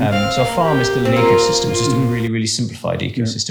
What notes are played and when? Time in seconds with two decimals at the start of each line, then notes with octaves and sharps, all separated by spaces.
0.12 C4 F5
0.39 A#3
0.65 G4
1.05 C4
1.16 A#3 F4
1.68 F4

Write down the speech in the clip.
Um, so a farm is still an ecosystem. It's just mm-hmm. a really, really simplified ecosystem.